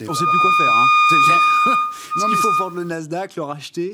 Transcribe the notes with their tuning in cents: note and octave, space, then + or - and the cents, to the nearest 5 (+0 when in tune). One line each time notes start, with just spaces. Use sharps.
D#6 -30
D#6 -30